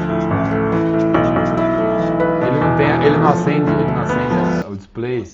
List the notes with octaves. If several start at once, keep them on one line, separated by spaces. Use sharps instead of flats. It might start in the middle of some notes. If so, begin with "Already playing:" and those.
Already playing: D2 F3
A2
A1
A3
E3
A2
B1
B1
E4
A3
E3
B4
B2
E2
E1
A3
F3
D3
D2
A3
B3
F3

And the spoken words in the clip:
Não dá pra jogar à noite. Tipo, não dá pra jogar à noite. Ele não tem, ele não acende, ele não acende o display.